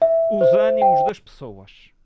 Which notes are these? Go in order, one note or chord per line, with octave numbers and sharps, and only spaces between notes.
E5
C5
G5